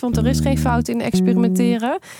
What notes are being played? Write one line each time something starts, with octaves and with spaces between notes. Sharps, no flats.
D#2
F#3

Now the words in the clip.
Want er is geen fout in experimenteren.